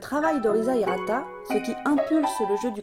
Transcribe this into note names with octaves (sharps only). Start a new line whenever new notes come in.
G5 E6 A6
F#3 E4
F#3 G#4 B4 C#6 C#7 F#7
C4 D#5 F#5 D7 D#7
C#5 D#5 E5
G5 A5 B5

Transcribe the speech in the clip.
travail d'Orisa Hirata, ce qui impulse le jeu du